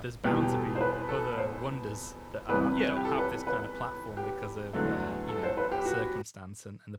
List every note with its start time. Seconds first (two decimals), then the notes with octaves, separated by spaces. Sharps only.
0.24 E2 B2 G3 G4
0.42 G4
0.52 A4
0.75 C5
0.81 B4
1.09 A4
1.37 C5
2.49 E2 C3 G3 B4
2.97 G4
3.05 A4
3.19 B4
3.47 B4
4.17 G4
4.73 E2 D3 F#3 A3
5.29 A4
5.43 C5
5.57 B4
5.72 G4
5.86 F#4